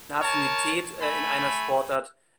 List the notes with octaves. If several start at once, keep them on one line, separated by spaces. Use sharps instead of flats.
A#4 C#5 A5
A3 G#5 B5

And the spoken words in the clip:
Eine Affinität in einer Sportart